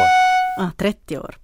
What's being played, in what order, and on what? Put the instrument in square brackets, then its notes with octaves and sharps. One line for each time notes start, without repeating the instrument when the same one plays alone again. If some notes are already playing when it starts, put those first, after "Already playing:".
Already playing: [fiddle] F#5